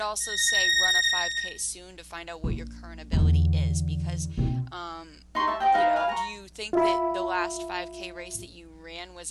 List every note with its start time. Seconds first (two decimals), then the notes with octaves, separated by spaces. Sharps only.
0.19 A#6
2.44 A#1
3.13 E2 D3
4.38 B2 C4
5.35 D#4 C6 C#6
5.48 E5 A5
5.60 C5 D5 D#5 G5
5.74 D#4 B4 D#5 F5
5.96 B4 F5 G#5
6.09 A#5 C#6
6.73 F4 E5 B5